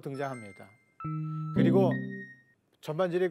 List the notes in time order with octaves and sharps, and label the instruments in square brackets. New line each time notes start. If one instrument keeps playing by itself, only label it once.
[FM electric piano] D#3 E6
[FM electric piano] C3 A#3 C4 [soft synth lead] G3
[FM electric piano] A#6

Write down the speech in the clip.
등장합니다. 그리고 전반절의